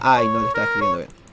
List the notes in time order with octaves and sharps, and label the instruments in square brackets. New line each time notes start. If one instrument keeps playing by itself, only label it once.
[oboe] C#5
A#4
C#5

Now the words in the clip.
Ay, no le estaba escribiendo bien.